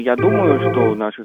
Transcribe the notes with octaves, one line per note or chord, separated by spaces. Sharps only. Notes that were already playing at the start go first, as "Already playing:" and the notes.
A2 F3 G4